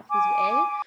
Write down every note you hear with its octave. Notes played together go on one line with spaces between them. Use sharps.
G#5 D6